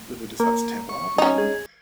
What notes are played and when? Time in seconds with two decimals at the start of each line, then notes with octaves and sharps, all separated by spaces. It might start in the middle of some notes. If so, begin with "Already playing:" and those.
0.40 A#3
0.89 C#6
1.18 C#4 D#4
1.38 G#4